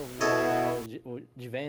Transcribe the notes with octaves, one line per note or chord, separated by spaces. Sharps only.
B2 E4 A4 C#5 D#5